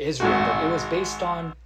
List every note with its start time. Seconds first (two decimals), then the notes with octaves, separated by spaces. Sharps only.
0.20 G#1 G#2 F#4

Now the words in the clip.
Israel, but it was based on